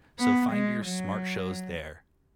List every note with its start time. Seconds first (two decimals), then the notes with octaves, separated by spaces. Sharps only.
0.19 B3
0.52 G#3
0.86 F#3